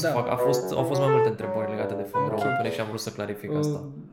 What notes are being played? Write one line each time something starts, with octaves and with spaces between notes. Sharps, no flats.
B3
B2
F#2
E3
F#3
A4
F#3
G2
B4
A2
F5
E2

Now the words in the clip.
să fac. A fost, au fost mai multe întrebări legate de fonduri okay. europene și am vrut să clarific uh, asta.